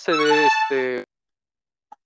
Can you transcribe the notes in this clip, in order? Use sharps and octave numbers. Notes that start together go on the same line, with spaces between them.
E6
C#6
F#6
A5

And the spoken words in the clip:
se ve este